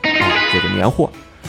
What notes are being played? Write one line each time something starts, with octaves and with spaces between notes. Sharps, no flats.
D#4
D#4
F4
G#4
B4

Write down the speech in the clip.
啊，这个年货。